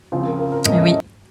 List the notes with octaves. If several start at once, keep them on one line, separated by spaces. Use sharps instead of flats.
C#3 F3 C4 C5
A#4
A#4
A#4
A2 A3 C#4 D#5